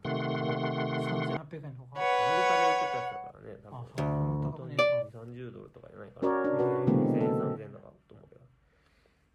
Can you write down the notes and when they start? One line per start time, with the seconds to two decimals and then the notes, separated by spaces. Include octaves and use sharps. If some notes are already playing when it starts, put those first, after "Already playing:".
0.05 C3 D#3 A3 F#5 C6
1.98 B4 C#5 F#5
3.98 D2
4.79 D5
6.22 C#4 F#4 A#4 C#5 D5
6.44 D4
6.59 C3 F#4 B4
6.87 B2 D3 E3 G#3 A#3 C4
7.21 A4